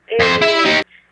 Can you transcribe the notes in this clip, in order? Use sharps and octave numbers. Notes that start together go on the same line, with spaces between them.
F2 C5
E4 E5
D#4 G4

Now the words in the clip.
Eh,